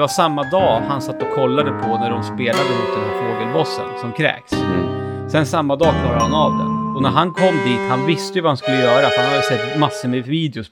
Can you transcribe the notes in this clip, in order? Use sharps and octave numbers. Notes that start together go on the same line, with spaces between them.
G5
G#6
C#2
D#4
A4
G#2
G5
G#2
F#3 B3 G4 C5 C#5 E5
G2 C3 D#4 G4 A#5
E2 D#3 F#3 G3 C#4 D5 E5 G5
A3 C6
G3
G#4 A4 D#5 F#5